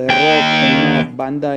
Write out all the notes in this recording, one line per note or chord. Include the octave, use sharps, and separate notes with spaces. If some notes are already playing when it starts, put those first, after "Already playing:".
D#2 G5